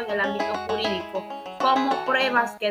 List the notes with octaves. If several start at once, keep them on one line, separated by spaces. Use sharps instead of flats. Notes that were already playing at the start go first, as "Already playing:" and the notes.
Already playing: F#4 A4
A3
C#4
G#3 E4 G#4
G#3 F#4
G#3 F#4
G#3 E4 G#4
G#3
G#3
C#4
F#3
E3 F#4 A4
E3 G#4 B4
E3 F#4 A4
E3
G#3
G#3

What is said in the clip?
en el ámbito jurídico, como pruebas que